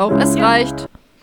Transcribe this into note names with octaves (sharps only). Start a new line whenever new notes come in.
C#2 C#3 G#3 C#4 E4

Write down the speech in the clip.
auch, es ja. reicht.